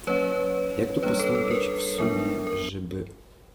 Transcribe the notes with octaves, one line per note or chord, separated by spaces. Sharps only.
F#3 A#3 C#4 B4 C#5
G3 A#3 D4 B4 C#5
A4 B4
A4
A#4
F#3 B3 D4 A#4
A#4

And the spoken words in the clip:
A jak tu postąpić w sumie, żeby